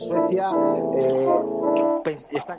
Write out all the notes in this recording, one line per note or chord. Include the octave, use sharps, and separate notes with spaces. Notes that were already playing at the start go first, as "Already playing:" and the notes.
Already playing: A#2 F3 A3
D4 E4
E2 C3 E3 A3 D4 E4
E2 C#3 E3 A3 D#4 F4
D4 E4